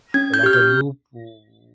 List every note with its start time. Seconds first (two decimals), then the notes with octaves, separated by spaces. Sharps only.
0.14 C#4 G#6
0.34 G6
0.43 G4 F6
0.53 G6